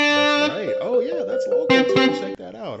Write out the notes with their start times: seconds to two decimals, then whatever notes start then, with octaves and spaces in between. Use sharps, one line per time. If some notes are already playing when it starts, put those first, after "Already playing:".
Already playing: D4
0.16 C5
0.42 D5
0.67 C5
0.94 B4
1.12 D5
1.32 C5
1.51 B4
1.69 C4 B4
1.89 G4
1.96 C4
2.09 D4